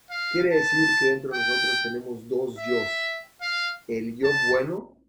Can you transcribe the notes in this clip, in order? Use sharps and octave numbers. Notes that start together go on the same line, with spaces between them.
F5
A5
G5
E5
F5
A5